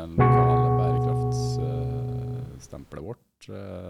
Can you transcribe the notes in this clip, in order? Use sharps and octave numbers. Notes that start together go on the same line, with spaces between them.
C#2 B2 B3 G#4 F#5 C#6